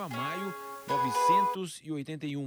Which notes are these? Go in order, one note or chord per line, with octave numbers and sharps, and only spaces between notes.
C#4 G#4
B3 G#4 B4
B4